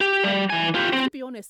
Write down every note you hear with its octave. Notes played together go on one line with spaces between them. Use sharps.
G4
G3
E3 G#5
F4 G4
C4